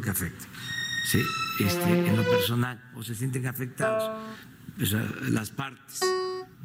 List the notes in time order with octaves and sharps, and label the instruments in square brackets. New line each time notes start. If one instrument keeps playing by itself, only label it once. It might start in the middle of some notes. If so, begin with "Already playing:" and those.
[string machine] A#6
E6
F3
B4
[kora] A3
[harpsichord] F#4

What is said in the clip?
que afecta. Sí, este, en lo personal, o se sienten afectados las partes. O